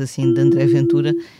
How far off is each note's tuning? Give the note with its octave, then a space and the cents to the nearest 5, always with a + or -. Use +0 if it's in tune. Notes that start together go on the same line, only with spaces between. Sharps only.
E4 +45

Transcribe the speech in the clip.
assim, de André Ventura